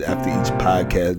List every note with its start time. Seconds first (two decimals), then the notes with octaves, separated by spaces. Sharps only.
0.08 C3 C4
0.31 A#2 A#3
0.43 G2 G3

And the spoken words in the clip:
after each podcast.